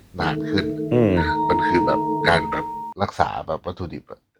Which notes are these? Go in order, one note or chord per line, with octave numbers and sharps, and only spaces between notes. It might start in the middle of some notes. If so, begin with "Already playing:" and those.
D#3 A3
A#5